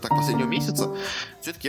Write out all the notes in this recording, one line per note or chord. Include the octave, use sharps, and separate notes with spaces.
D3 A#5
A#3
D3
G3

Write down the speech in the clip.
так, последнего месяца, все-таки